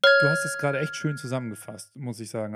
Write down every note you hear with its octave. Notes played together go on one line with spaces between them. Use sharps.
C#5 F6 G#6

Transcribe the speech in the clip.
du hast es gerade echt schön zusammengefasst, muss ich sagen.